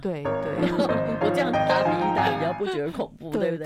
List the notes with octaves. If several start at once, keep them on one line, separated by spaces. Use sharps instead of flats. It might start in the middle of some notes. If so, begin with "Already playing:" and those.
G#1 A#4 C#5
G#2 F3
G#1 C5 D#5
G#2 F3 C#5 F5
G#1 D#5 G5
C5 D#5
G#2 F3 F5 G#5
G5 A#5
G#1 F5 G#5